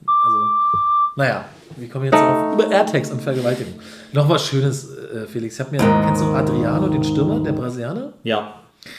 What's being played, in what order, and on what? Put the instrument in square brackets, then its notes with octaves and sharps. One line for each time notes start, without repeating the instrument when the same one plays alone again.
[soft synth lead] D6
[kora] A3 D#4 F#5
[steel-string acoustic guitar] D#2 G#2 D#3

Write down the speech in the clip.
Also, naja, wir kommen jetzt darauf. Über AirTags und Vergewaltigung. Noch was Schönes, äh, Felix. Ich hab mir, kennst du noch Adriano, den Stürmer, der Brasilianer? Ja.